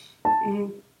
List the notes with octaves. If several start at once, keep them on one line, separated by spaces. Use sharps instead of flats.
A5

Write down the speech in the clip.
Mhm.